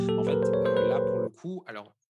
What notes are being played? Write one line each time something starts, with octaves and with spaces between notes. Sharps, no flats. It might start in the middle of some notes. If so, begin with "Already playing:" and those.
Already playing: A#2 F#3 A#3 G4
A4
B4
A#4
C5
C#5
C5
B4